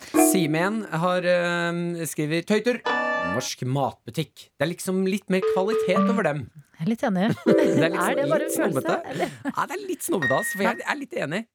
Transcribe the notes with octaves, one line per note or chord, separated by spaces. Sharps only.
D#4 F4 A#4 E5 F#5
B3 C#4 D#4 B4 D5 A5
A4
A4
G3
E4 G4 A4 B4 C5 D5
A#6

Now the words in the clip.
Simen har eh, skriver Tøyter! Norsk matbutikk. Det er liksom litt mer kvalitet over dem. Jeg er litt enig. Det er, liksom Er det bare en følelse, eller? Ja, det er litt snobbete, ass, for jeg er litt enig.